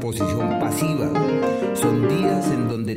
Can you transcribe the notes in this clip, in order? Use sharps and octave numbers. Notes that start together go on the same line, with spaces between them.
D3 D#5
F3 D#5
F5
D3
D3 D#5
D3
G#4
C4
A#4
A#3 C5
G3 A#4
A#4
D3 G#4
G3 G4
D3 F4
D3 D#4